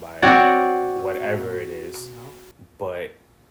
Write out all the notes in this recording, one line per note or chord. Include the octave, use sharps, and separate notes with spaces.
C4 F#4 C#5 D5 F#5